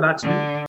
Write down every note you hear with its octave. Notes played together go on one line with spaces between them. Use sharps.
D3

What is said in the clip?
batsman.